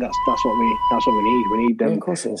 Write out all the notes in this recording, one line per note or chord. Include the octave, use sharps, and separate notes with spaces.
B5
C6
B5